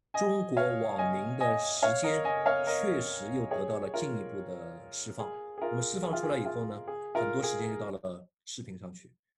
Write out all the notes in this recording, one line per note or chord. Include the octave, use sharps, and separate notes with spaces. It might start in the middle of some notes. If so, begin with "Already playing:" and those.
D#5 G#5
C#5 F5
D#5 G#5
D#5 G#5
C#5 F5
A#4 D#5
D#5 G#5
C#5 F5
A#4 D#5
G#4 C#5
F4 A#4
G#4
G#4
F4 A#4
G#4
F4
G#4
F4
G#4
F4 A#4
G#4